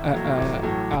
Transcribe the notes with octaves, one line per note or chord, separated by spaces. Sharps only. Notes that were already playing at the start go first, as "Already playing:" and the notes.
Already playing: A1 E5
A2 F#3
A1
A2 F#3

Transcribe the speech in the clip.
a, a, a,